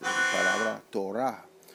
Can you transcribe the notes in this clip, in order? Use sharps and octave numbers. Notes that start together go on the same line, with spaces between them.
E3 C4 F#4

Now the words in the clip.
la palabra Torah.